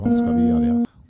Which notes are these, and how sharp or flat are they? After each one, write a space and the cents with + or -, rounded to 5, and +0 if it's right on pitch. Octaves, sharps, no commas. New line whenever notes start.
A#3 +25